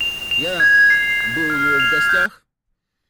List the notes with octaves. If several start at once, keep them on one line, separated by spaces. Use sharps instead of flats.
F7
F7
G#6
C7
G#6
F6
F7
G6